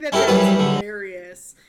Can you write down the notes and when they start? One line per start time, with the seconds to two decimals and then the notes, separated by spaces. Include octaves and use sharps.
0.12 C#4 E4 G4 A4 A#4
0.27 E3 F#3 G3 B4 C#5
0.60 D3